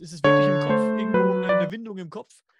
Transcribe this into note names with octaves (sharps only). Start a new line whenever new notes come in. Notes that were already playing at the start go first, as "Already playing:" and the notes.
D3 C#5
A3 C5
F#3 B4
D5